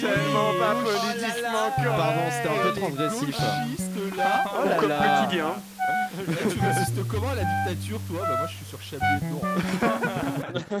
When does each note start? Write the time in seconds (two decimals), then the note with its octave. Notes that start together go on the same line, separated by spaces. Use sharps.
0.16 D3 C#5
1.77 C#3
2.58 D5
2.98 E5
3.38 D3 F#5
3.79 F#3
4.19 G5
5.00 G3 G5
5.80 F#5
6.56 A#2
6.60 B2 G5
6.87 A#2
7.14 F#2
7.41 G2 G5
8.21 E5
9.02 G2 F#5
9.22 E3
9.42 F#3 D5
9.63 F#3
9.83 A#3 C#5
10.23 C#4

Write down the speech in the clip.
tellement pas Oh là politiquement là. correct. Pardon, c'était un peu transgressif. là. Oh là Comme là. quotidien. tu résistes comment à la dictature, toi? Bah moi, je suis sur Chablis Hebdo en fait.